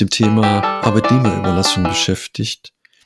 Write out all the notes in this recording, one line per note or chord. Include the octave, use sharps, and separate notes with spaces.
E3
E3 G4
G3 A4
D4 C5
E3 D5
E3
G3
D4
E3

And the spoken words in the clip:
dem Thema Arbeitnehmerüberlassung beschäftigt.